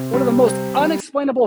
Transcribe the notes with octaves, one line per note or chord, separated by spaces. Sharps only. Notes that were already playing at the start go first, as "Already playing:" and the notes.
Already playing: C3 C4
G3
C4
G3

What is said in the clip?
One of the most unexplainable